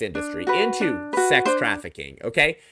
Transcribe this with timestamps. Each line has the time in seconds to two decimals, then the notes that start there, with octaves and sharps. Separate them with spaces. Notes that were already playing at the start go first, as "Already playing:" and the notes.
0.15 D4
0.47 F#4 B4
0.81 D4
1.13 F#4 B4
1.45 D4 C5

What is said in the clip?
industry, into sex trafficking, okay,